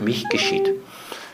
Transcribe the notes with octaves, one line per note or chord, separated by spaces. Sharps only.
G#5
A#4
D#5
G4